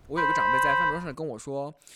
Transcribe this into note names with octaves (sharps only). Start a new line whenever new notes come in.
C5 B5